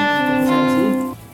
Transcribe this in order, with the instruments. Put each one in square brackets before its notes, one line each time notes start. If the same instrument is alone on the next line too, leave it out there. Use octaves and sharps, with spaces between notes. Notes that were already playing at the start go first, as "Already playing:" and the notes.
Already playing: [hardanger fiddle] D4
[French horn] C4
[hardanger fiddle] F4